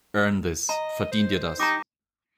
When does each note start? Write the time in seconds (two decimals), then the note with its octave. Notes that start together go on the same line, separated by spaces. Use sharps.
0.69 D#5 A#5
1.12 C5
1.60 D#4 G4 A#5 D6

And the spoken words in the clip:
earn this, verdien dir das.